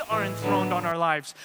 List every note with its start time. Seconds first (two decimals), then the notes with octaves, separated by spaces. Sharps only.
0.10 A2 E3 G#3
0.41 D3 F#3 B3 D4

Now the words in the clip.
are enthroned on our lives.